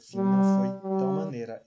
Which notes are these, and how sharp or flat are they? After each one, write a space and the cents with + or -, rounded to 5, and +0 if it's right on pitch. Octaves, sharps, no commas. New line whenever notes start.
G3 -10
G3 -40